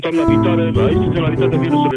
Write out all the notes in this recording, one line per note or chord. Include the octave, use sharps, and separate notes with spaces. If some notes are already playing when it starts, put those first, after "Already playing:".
E4
A2 C3
F#2 A2 G4
E2 G2
F#4
F#2 A2
B2 D3
C3 E3
B2 D3
B2 D3 G4
C3 E3 C4
D4